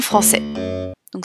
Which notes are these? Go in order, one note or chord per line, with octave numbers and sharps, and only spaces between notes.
D2
F#2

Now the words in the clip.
français. Donc